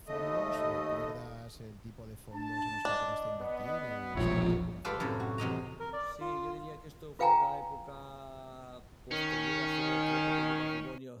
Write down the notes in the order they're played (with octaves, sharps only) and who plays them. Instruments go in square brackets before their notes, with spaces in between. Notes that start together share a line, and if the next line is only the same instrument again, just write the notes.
[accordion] D#2 A3 D#5
[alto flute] D4 [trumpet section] A5
[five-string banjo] D4 [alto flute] D#5
[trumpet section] B3
[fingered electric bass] E1 A#1 F3 [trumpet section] C4 C#5 E5 [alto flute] F4
[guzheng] F4 G4 A4 B4 C5 D5
F#2 A2 C3
F#4
E2 C3 D#5 A#5
[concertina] A#4
D5
F4
[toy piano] F4 B4 F5 G5 G#5 A#5
[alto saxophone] D#3 [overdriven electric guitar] C#4